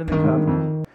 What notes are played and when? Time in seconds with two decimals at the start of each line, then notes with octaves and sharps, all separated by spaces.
0.08 D3
0.11 G2 D#3
0.24 G#2
0.35 G2
0.47 F2